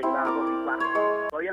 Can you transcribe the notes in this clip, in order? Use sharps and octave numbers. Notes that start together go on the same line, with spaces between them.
C4 E4
A#4 D5 D6
D5
C5 C#5
G#3 C#5 E6